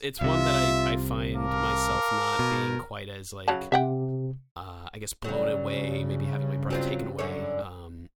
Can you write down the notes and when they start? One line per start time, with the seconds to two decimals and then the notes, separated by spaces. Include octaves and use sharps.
0.21 C2 C3 F4 E5
1.35 A#4 F5 A5 D6
2.39 B2
3.48 C#3 F#3 A5
3.72 C3 E5 F#5 G5
5.24 G2 C#3 F#3 G3
6.70 F#3 C4 F4
7.19 F#2 D3 C#5